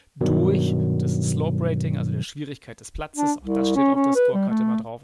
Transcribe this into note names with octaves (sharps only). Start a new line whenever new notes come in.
G2 B2 D#3 F#3
D4
C2
C#4
C#4
B4
G3
A3